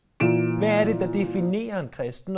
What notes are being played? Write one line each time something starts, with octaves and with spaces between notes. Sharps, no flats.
A#2 E3 D7 E7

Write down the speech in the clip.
Hvad er det, der definerer en kristen?